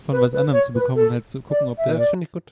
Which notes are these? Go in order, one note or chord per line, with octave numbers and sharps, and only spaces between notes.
B4
B4
C#5
B4
A4
D5
E5
D5